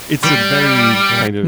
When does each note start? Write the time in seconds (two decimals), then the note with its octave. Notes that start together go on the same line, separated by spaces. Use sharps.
0.23 G3